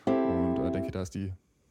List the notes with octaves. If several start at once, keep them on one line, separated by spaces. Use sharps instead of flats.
C4 E4 G4 A4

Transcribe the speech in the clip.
Und äh, denke, da ist die